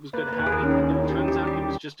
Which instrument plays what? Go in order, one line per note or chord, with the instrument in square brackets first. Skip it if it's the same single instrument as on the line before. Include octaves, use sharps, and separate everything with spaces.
[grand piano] A#3 [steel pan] B4
[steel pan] B4
[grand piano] D#2
[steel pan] G#4
A#4
[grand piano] D#3 [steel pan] C#4
[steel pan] D#4
[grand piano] C#4 [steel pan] E4
[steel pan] G#4
G4
[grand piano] D#3
[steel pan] G4
[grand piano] G3
[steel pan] G4